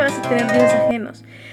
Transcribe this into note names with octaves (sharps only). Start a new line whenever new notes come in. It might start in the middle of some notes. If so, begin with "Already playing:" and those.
Already playing: A2
G3
C3
G3 F#5
D#5
A2
C5
G3 D#5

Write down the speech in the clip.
vas a tener dioses ajenos.